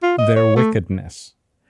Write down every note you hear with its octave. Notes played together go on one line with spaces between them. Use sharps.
F4
D#5
C#5
A3